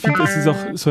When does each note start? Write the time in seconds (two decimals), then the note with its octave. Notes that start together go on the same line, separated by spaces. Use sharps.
0.04 A3
0.09 D4
0.15 F#3
0.20 F4
0.25 G3